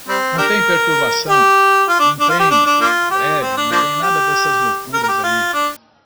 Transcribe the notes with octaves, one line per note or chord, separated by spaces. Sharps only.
G3 C4
D4 G4 A#4
G4
F4
D4
D4
F4
G4
D4
D4
A#3 D4 F4
G4
C4
D4
F3 A#3 D4
G4
A#4
A#4
G4
F4
D4